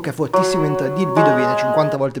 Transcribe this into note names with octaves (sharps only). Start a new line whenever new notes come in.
F#3
G#3